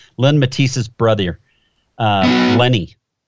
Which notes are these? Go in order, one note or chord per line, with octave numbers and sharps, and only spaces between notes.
B3 D#4 F#4